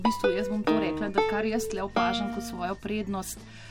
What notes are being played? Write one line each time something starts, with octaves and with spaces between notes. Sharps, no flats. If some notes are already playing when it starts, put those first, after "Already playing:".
B5
B4
D#3
A4
A#3